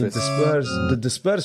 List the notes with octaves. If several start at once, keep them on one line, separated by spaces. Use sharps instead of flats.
C#3 C#5 E5 D6
F2 A2 F#3 C4 D#6 F6